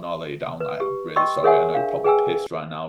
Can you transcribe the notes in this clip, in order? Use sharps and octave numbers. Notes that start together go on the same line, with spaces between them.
B4
G4
D#5 G5 C6 C#6 E6
G#4 A#4 C#5 E5 F#5 G#5
D4 F5
G#4 B4 G5 G#5 E6